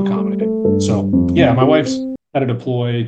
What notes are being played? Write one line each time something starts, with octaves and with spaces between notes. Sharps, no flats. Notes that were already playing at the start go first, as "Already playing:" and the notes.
Already playing: G3
A3
A3
G2 A4
G3
F2
C3
C4 G4
C4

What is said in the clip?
accommodate. So yeah, my wife's had to deploy.